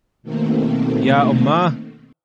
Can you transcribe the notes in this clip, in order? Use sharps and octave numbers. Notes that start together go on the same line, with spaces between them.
B2 D#3 A3 A#3 C4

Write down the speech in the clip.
يا اماه